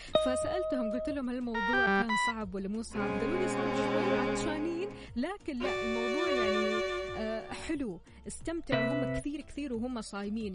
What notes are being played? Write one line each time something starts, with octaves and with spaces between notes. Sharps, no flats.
D#5
A#4
G4
G3
B5
B2 G#3 C4 C#4
F#4 D5
C3 B4 E5